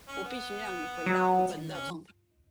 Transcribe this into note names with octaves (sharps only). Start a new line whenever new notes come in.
C#4
B3
F#3
C#4